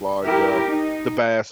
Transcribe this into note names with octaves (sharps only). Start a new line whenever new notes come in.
E4 G4 A#4
D#4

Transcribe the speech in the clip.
like uh, the Bass